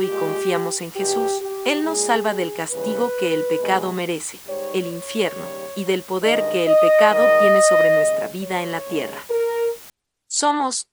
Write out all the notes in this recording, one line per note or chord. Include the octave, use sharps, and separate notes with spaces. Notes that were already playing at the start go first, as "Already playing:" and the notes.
Already playing: G4
A#2 G#3
E2 B2 G#3 G4
G4
A#2 G#3 G#4
D#2 C#3 E3 G3 B4
E2 B2 G#3
G#2 G3 C#5
C#5
D#2 C#3 G3
G2 D#3 G#3 D#5
D#5
G#2 D#3 G3 D#5
D#2 C#3 G#3
C#5
D#2 C#3 G#3
A#4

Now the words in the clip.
y confiamos en Jesús, Él nos salva del castigo que el pecado merece, el infierno, y del poder que el pecado tiene sobre nuestra vida en la tierra. Somos